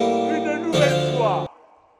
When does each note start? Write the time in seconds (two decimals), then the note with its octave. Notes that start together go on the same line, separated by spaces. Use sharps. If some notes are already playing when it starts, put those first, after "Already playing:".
Already playing: A2 G3 A#3
0.73 D2 D3 F3 A3 F5
0.82 G5
0.89 F5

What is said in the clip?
une nouvelle fois,